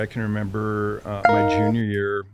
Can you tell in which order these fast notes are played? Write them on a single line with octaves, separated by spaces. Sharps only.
F5 A#4 D#4